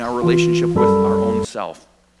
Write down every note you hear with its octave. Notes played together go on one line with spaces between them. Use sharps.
E3 F4
F#2 G3 A4 A#4 B5